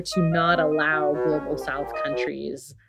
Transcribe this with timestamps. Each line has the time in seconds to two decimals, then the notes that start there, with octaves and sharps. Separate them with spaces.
0.13 D#5
0.33 F5
0.50 C4
0.70 D#5
0.90 F#4
1.13 B2
1.31 C#4
1.47 C2
1.60 G4
1.81 A#2
1.94 D#5
2.11 B2